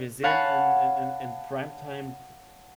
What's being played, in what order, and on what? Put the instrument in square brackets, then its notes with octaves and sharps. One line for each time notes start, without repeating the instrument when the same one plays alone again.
[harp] C#5 F5 F#5 G#5 A5 B5